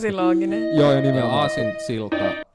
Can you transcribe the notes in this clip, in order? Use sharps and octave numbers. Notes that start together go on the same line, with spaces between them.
E4
D#5
D#5 E5
D#4 D5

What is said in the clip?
Tosi looginen. Joo, ja Ja nimenomaan. aasin silta